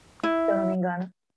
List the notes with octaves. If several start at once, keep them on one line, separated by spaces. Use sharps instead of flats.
E4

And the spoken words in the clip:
eu não me engano,